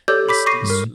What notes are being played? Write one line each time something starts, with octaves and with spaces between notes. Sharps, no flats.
G4 A4 C#5 D5 D6 G6
B5 D6 B6
C#6 D6 A#6 C7 D#7
A#4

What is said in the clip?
Die ist, die ist mhm.